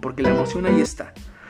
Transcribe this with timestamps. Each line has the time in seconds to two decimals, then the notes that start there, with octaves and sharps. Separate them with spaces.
0.24 G3 C4 E4 B4
0.38 A#4
0.67 G3 A#3 D4 B4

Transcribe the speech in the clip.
porque la emoción ahí está.